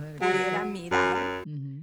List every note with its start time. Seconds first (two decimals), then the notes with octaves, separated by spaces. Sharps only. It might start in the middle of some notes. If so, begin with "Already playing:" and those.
0.21 F#3
0.92 F#2
1.14 F#2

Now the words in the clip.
pudiera exacto. mirar